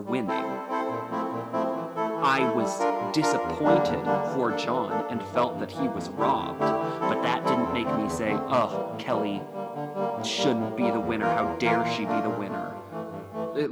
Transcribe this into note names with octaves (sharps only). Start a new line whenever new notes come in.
G3
C4 E4 A4 C5
G3
C4 E4 A4 C5
A#2
F3 A3 C4 E4
A#2
F3 A3 C4 E4
E3
A3 E4 A4
E3
A3 E4 A4
G3
D4 F4 A#4
G3
D4 F4 A#4
E2
D3 G3 A#3 D4
E2
D3 G3 A#3 D4
E3
A#3 D4 A4
E3
A#3 D4 A4
G2
E3 A#3
G2
E3 A#3
F2
D3 A3 E4 G4
F2
D3 A3 E4 G4
E3
G3 C4 E4 A4
E3
G3 C4 E4 A4
E2
D3 A3 C4
E2
D3 A3 C4
A2
E3 G3 A#3
A2
E3 G3 A#3
D3
G3 A#3
D3
G3 A#3
A2
G3 A#3
A2
G3 A#3
E2
E3 A#3 F4 A#4
E2
E3 A#3 F4 A#4
A#2
A3 D4 F4
A#2
A3 D4 F4
G2
E3 A3
G2
E3 A3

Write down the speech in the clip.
winning. I was disappointed for John and felt that he was robbed, but that didn't make me say, oh, Kelly shouldn't be the winner. How dare she be the winner? It,